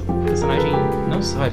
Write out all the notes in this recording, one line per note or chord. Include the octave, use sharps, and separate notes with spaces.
F3 G4
G#4
C#3 G#4 A#4
A4 B4
G#3 G4 A4
F3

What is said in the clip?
o personagem não só é